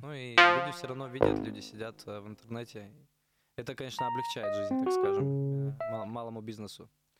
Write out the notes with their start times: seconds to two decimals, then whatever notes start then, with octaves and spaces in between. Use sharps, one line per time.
0.38 F3
1.21 G#1
3.99 A#5
4.43 D#5
4.71 C4
4.86 F#4
5.03 G4
5.20 C#3
5.81 E5